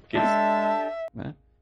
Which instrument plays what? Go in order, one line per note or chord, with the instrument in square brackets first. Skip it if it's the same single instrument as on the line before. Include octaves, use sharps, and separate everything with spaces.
[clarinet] G#3 [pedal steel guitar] D4 G4 A4 [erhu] E5 [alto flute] A5